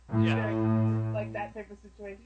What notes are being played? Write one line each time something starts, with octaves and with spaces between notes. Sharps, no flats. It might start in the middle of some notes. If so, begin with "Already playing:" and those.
A2